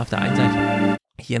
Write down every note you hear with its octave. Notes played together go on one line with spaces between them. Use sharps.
A2 G3 D4 F5 A5
F5 A5